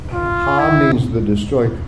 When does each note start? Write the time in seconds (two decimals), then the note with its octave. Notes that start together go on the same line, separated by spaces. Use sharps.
0.14 F4
0.59 E4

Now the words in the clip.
ha means the destroyer.